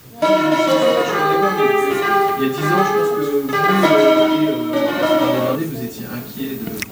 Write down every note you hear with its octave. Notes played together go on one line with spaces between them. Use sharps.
D#4
F4
D#4
C4
A#3
F4
G#4
G4
G#4
G4
F4
G4
F4
G4
G#4
G#4
G4
G4
F4
D#4
D#4
C#4
F4
C#4
D#4
C#4
C4